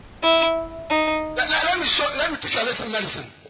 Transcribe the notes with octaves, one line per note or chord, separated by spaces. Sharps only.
E4
D#4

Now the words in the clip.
let, let, let me show, let me teach you a lesson medicine.